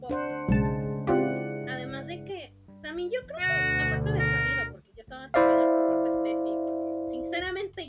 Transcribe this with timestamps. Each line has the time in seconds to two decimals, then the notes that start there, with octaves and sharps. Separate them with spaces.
0.10 D4 C5 F#5
0.49 B1 G#2 C#3 G#3 A5
1.07 C4 E4 F4 G4 D5 F#5
3.38 D2 B2 D3 F#4
4.19 A#4
5.34 E4 C5 D5 E5 F5